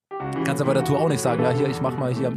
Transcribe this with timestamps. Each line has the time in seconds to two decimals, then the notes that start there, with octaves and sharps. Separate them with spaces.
0.11 G4
0.20 C#2 F#4
0.34 C#3 E3 G3
0.49 A2
0.64 E3 A3
0.79 G2 F#4
0.94 E3 G3
1.09 A2
1.23 E3 G3
1.33 B4
1.38 G2 A4
1.53 D3 G3
1.68 E2
1.82 B2 G3
1.98 A2
2.12 E3 A3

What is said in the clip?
Kannst aber bei der Tour auch nicht sagen, ja, hier, ich mach mal hier am